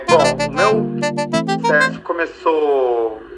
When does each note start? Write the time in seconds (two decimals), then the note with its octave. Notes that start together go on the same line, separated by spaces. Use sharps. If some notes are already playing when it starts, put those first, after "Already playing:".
0.08 C3 E3 A3 F4
0.19 E4
0.24 D4
0.39 D4
0.55 C4
0.71 D3 G3 A#3 F4
1.02 D4
1.17 D4
1.33 E3 A3 C4 E4
1.48 G4
1.64 A#4
1.80 C5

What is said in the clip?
bom, o meu processo começou